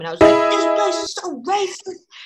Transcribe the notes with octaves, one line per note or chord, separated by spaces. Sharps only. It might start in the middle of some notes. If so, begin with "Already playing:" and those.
E4 G#4 D#5